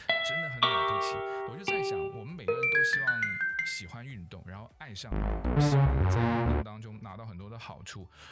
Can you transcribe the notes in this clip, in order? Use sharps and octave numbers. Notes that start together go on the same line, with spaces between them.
E5
G4 A#4 E5 C#6 D6
G4
A#4
D7
G#6
A6
F#6
C7
G6
C7
G#1
B1
D3
C#3
C2
F#2
A#2
D2